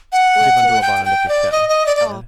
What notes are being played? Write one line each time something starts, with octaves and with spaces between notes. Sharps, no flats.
F#5
G5
G5
D5
D#5
D#5
D5
D5